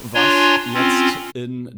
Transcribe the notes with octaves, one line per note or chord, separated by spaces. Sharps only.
D4 F4 C#5 G#5 A#5 C6
C4 C#4 F4